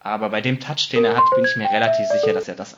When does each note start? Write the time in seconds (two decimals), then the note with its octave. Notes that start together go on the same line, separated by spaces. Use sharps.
0.96 A#4
1.18 C6
1.32 C5
1.44 G#6
1.65 G5
1.87 E5
2.10 D5
2.23 A4